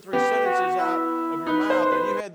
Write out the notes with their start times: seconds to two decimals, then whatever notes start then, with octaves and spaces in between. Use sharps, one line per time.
0.13 B3 G4
0.46 F#4
0.80 E4
1.47 D#4 B4
1.70 C5
1.81 C5
1.92 B4